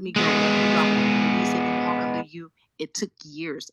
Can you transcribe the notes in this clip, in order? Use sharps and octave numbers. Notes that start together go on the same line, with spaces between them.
G#3 B3